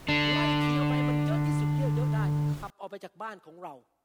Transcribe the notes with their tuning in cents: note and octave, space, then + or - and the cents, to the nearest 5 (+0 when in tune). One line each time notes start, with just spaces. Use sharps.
D3 +10 D4 +10